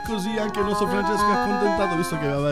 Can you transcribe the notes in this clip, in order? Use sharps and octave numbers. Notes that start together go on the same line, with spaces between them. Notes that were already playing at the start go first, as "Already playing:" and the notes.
Already playing: G#5
A#3
A#3
F#4
G#3 G#5
G#3
B3
E4
G#3
B3
B3
E4
F4 G5
C4
A3